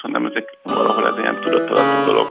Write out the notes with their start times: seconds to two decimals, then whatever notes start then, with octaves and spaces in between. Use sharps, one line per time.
0.19 C#5
0.68 G3 G#3 B3 D6
1.21 D5
1.46 E3
1.75 C#3 A#3 D4 A4 B5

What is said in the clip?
hanem ezek valahol ez ilyen tudatalatti dolog,